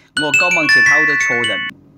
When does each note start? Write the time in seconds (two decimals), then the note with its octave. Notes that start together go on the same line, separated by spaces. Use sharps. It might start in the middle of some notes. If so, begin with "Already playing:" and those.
0.17 F#6 F#7
0.34 E7
0.40 F#6
0.51 D7
0.63 C#6
0.69 A6
0.86 C#6 B6
1.09 F#6
1.21 C#7
1.32 F#6
1.44 F#7